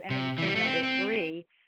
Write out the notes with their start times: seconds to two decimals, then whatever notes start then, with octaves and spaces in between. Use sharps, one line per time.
0.10 C3
0.38 E3 A3
0.47 G3
0.56 A3
0.65 C4
0.83 C4